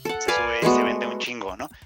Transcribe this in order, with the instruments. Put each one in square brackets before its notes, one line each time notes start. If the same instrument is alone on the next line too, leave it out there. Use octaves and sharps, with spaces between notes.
[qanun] A4 F#5
B4 D5 F5 G#5
G#3 A3 B3 F#4